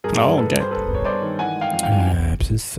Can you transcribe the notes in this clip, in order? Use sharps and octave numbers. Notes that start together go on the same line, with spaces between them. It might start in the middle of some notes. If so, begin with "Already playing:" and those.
G2 G#4 A#4
G2
G2 A4 B4
G3
C5
G2 A4 B4
B3
C#5
G2 C5 D5
D#3
E3 F#5 G#5
G#3
F5 G5
F2
F5 G5
E3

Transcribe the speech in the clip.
ja, okej. Eh, precis.